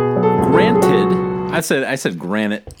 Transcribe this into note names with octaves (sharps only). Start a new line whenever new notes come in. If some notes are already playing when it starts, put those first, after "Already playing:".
Already playing: B2 G#4
F#3
A4
C#2
A4
F#3
G#4
F#3 F#4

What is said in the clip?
granted, I said I said granite.